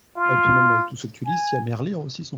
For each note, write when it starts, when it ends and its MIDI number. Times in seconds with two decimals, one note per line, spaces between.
0.17 0.85 65
1.26 1.62 80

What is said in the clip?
Et puis même avec tout ce que tu listes, il y a Merlier aussi, son